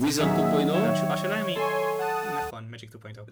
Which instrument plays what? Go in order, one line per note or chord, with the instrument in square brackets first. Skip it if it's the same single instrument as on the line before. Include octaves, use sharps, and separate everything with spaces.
[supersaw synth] D#2 G#4 E5 [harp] D#3 F#3
[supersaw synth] C#5 [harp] E5 G5
[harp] A4 [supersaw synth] C#5 G#5 C6
[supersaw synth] F#5 A5 D#6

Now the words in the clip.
וויזרד 2.0? והתשובה שלהם היא... נכון, Magic 2.0.